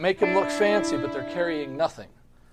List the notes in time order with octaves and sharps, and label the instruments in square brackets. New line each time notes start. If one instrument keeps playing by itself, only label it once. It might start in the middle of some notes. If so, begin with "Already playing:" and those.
[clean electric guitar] D4 [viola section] E4